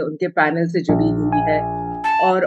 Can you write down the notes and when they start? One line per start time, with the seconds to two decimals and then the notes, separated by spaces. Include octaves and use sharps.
0.89 A#1
1.33 G#5
2.04 A5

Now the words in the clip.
उनके पैनल से जुड़ी हुई है। और